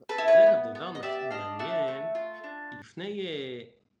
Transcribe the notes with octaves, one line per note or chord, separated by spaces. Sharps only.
A4 B4
E4
B4 C#5
B3
B3
D#5
G4 D5 E5
D4 D#5 F5
A3 E5 F#5
A3
F4
D4